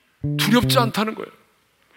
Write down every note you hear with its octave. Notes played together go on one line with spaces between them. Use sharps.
D3
C3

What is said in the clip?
두렵지 않다는 거예요.